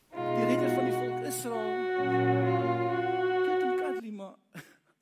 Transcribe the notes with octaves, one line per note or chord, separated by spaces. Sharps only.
B2 G#3 D#4 F4
F#4
F#4
A#2 F#3 C#4
F4
F#4